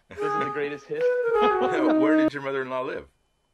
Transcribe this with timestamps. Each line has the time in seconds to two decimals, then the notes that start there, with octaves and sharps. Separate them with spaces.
0.17 G#4
0.97 B4
1.23 A#4
1.33 G#4
1.51 F#4
1.78 D#4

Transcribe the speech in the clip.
Those are the greatest hits. Where did your mother-in-law live?